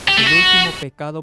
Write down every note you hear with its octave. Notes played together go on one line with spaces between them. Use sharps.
G4
A3
F#4